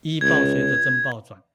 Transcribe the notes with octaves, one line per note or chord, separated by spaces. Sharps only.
C#2 G#6